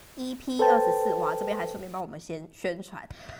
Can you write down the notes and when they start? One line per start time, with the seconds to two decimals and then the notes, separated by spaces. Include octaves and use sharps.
0.59 A4 B4 C5 G5 A5